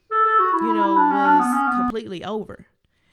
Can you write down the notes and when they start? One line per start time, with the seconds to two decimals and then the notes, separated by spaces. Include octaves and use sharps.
0.11 A4
0.25 A4
0.39 F#4
0.53 E4
0.67 E4
0.82 E4
0.96 D4
1.11 C#4
1.25 D4
1.39 B3
1.53 C#4
1.67 B3